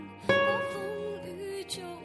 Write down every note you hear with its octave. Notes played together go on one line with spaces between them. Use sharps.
C#5